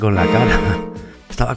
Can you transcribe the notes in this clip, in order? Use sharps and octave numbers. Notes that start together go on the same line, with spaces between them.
F3 G#3 A3 D#4 A#4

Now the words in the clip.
con la cara. Estaba